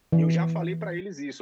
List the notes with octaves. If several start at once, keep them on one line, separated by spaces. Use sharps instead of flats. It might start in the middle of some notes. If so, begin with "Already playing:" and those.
E3